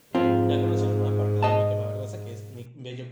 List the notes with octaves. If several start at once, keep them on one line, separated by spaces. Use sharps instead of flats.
G#2 C4 F4
D#5 A5